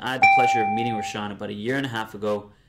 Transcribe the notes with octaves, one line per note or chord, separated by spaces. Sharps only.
G5 D7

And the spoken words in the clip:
I had the pleasure of meeting Roshan about a year and a half ago